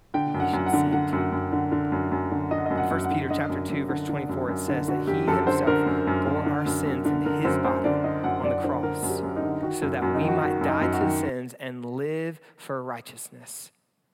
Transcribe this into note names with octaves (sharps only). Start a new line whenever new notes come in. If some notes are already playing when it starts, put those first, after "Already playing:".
D3 G5
F#2
F#5
F#2
F#5
D3
D3 F#5
F#2
F#2
D3
D3
F#2
F#2
D3
D3 D#5
F#5
F#2 D#5
F#5
F#2
F#5
D3
D3 D#5
F#2
F#2
D3
D3
F#2
F#2
D3
D3 F#4
F#2 G4
F#2 A4
D3 C5
D3 A#4
F#2
F#2
D3
D3
F#2
F#2
D3
D3 A#4
F#2 C5
F#2 C5
D3 D5
D3 D#5
F#2 F#5
F#2 D5
D3 C5
D3 A#4
F#2
G4
F#2
D#4
D3
D#3 F#4
F#2
F#2 F#4
D#4
D#3
F#4
D#3 F#4
F#2
D#4
F#2
F#4
D#3